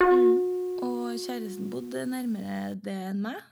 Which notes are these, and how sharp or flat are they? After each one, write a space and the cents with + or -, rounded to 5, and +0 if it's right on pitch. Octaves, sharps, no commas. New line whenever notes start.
F#4 -35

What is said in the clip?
Mm. Og kjæresten bodde nærmere det enn meg.